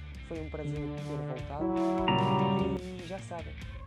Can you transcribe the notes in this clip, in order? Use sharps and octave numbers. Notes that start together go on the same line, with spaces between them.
D3
F#3 E4
A#2 C#3 G3 A#5